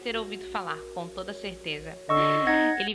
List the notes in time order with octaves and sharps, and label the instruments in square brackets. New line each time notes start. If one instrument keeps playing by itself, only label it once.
[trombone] D3 [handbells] D#5 C#6 E6
[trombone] D#4 [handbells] F#5 G#6 A#6